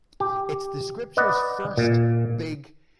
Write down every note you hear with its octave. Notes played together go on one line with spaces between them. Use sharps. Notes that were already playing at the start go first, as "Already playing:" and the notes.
G4
B4 D5 D#5 F#5
A#2